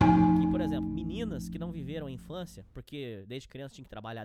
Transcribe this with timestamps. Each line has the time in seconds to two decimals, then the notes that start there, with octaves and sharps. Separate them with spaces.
0.01 A1 F2 F3 D#4 G#5